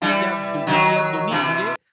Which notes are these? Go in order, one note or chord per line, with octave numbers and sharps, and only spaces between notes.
E3 G3
D#3 F#3
C3 E3